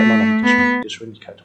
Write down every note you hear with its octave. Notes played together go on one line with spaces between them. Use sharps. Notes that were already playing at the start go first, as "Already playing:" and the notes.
Already playing: A3
B3